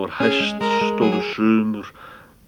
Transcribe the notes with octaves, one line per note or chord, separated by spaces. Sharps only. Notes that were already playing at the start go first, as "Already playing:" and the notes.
C#4 G#4
G#3
G#3 A#4
G#3
F#3 G#4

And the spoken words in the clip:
var hæst stóðu sumur,